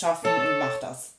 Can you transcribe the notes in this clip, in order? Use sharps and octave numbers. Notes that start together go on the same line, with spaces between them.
A4 C#5